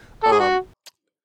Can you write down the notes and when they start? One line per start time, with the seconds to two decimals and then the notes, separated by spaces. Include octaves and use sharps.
0.24 A4
0.32 G#4
0.40 F#4